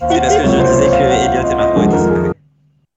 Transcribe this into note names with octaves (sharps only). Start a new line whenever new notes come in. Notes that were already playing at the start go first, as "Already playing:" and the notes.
Already playing: D#2 C5 F5
F#5
F5
C#2 C3 F#3 A#3 C#5
C5
C#5
F5
F#5
F5
D#5
D#5
F2 D#3 G#3
A#4
G#4